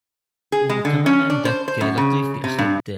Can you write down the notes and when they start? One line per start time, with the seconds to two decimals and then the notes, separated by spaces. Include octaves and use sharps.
0.52 G#4
0.69 G#3
0.85 D3
1.06 C#4
1.30 D4
1.45 C5
1.68 C5
1.81 F#2
1.97 C#3
2.44 C3
2.59 G2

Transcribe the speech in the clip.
وكمان عندك لطيفي أخذ